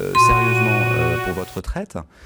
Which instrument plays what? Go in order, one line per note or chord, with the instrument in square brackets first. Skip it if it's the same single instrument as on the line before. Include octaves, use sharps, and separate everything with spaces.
[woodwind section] A#2 [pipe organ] F#4 [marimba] C6 [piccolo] D#7